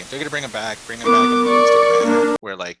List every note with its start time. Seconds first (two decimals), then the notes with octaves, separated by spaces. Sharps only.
1.05 B3 A#4 D6
1.48 D5 C#6
2.04 A#3 D4